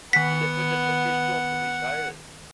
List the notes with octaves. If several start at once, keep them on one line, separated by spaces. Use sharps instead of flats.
D#3 B3 F#5 B6 C#7